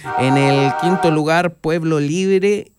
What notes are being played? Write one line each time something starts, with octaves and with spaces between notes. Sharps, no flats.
D#4 F#4 G4 A#4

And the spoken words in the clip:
En el quinto lugar, Pueblo Libre.